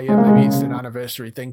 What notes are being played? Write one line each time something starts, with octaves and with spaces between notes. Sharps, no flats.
G#3
A#3
G#3
C#3